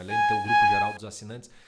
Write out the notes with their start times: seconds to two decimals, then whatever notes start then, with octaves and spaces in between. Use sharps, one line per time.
0.10 G#5
0.47 G#5